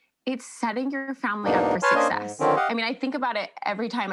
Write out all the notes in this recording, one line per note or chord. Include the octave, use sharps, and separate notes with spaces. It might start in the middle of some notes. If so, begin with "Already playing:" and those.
E2 G#2 B2 A#3 D4 D#4
B4 C#5 G#5 A5 C6 F6
A#3 C#4 D4 C5 D#5 G#5
G#2
D3 D#3 F3 C4 C#4
G4 D#5 F5 F#5